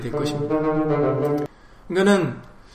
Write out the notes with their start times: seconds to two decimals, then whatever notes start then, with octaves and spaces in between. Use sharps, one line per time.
0.13 D3
0.31 D3
0.49 D#3
0.63 D#3
0.76 D#3
0.89 D3
1.02 C3
1.21 D3